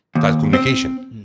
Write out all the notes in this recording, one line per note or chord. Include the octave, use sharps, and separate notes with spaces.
D#2
C4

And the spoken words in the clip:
بتاع ال communication